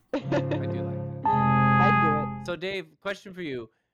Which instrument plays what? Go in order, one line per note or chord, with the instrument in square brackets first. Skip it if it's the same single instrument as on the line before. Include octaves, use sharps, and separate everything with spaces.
[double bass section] G#2 C#3 F3
[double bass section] F1 C3 G#3 [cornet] G#4 [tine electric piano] A5